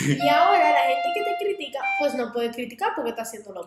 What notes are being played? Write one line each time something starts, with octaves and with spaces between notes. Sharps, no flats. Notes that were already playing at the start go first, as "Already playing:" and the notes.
F5
G5